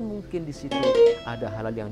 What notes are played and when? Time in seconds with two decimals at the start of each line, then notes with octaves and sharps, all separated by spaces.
0.71 C#4
0.83 C5
0.95 A#4
1.06 E5